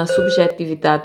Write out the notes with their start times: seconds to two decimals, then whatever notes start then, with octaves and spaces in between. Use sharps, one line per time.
0.09 C5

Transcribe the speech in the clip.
a subjetividade